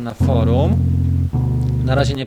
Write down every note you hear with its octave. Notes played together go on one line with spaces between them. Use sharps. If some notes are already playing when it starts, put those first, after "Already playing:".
F2 C3 A#3 B3
D2 B2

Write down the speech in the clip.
na forum. Na razie nie